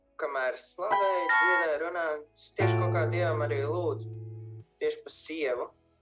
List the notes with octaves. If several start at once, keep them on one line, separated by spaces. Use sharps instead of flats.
G5 B5
A5 C#6 F6 A#6
A2 F4 F#4 A5 D7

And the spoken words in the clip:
kamēr slavēju, dziedāju, runāju, tieši kaut kā dievam arī lūdzu. Tieši par sievu.